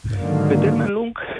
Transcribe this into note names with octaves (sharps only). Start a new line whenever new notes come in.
G#2 D3 D#3 F#3 A#3